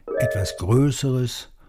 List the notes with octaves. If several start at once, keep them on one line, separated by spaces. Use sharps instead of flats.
G#4 A#4 C#5 D#5 E5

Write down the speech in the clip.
etwas Größeres